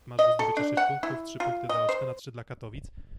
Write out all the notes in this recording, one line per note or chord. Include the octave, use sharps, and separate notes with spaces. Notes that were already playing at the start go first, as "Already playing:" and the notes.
D#5
A4
D4
F#5
E4
F4
D#5
C5